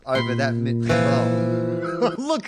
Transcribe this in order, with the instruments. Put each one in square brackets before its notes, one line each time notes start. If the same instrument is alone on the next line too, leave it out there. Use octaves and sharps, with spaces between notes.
[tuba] A#2 [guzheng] B5 C6
[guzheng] E3 F3